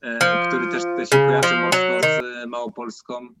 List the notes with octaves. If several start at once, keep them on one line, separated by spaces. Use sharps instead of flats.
F3
C#3
F3
F#3
D#3